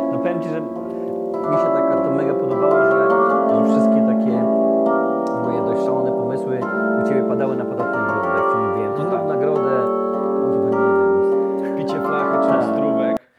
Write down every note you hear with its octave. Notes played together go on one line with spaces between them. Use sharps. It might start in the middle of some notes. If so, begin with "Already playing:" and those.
Already playing: A#2 F3 C#4 E4
G2 F3
E4
D4
C#4 E4
G2 F3
E4 G4
F4 A4
A4 C#5
A#2 F3 A#3 D4
A3 C#4
A3
A3
C#3 E3 G3
A#3
C#3 E3 G3
A2 G3 F4 A4
C#3 F3 F4 A4
A#4 D5
A4 C#5
G4 A#4
A#4 D5
A#2 G3
A4 C#5
C#3 G3
G4 A#4
C#3 G3
F4 A4
D4 F4
C#4 E4
A#3
A2 F3 A3 C#4